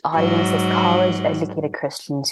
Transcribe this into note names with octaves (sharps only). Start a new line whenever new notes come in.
G#2 F#3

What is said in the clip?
audience is college educated Christians